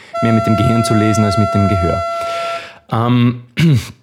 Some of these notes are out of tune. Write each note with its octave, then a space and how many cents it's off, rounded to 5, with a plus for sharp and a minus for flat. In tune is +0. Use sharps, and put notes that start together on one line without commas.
E5 +45